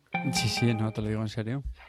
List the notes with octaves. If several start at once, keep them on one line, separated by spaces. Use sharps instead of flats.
F3 G5
G#3 G5
G#3 G5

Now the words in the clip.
Sí, sí, no, te lo digo en serio.